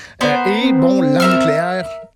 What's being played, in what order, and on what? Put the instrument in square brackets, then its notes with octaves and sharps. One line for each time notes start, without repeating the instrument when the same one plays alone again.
[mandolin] B3 A#4 C5
[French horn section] C4
[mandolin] A#4 E5 F6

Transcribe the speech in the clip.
Euh, et bon, l'arme nucléaire,